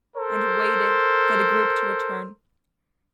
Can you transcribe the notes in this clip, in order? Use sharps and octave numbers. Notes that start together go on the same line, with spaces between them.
A4 A#4 C5